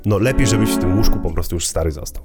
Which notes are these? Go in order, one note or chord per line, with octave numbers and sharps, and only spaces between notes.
F#3 A3 C#4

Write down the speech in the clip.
No lepiej, żebyś w tym łóżku po prostu już stary został.